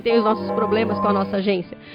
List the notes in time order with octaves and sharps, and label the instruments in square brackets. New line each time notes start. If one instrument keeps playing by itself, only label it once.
[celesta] B4 D#5 G#5 C6
[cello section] G2 [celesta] F4
[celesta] B4 D#5 G#5 C6
[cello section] G2 [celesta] F4
[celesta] B4 D#5 G#5 C6
B4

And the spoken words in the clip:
tem os nossos problemas com a nossa agência.